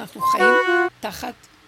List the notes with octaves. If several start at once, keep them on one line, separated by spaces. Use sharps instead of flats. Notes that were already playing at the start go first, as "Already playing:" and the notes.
C6
F#4 B4
F4